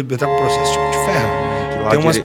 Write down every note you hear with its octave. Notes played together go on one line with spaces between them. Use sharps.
D2 C#4 G#4 F5 A5 A#5 C6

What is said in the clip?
entrar com processo tipo de ferro. É, que lá tem umas...